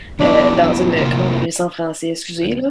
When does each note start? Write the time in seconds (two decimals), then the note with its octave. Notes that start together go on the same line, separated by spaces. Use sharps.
0.19 C#3 F#3 B3 D4 E4 G4
0.97 C3 F3 A#3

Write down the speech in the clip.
euh, dans une, comment on appelle ça en français, excusez, là?